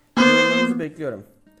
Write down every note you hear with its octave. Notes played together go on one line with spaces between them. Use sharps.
A#3 B3 C5